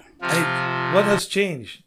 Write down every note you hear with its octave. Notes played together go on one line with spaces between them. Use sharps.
C3 F3 F4